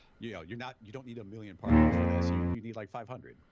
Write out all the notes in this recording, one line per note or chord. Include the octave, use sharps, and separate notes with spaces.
D#2 A#2
F2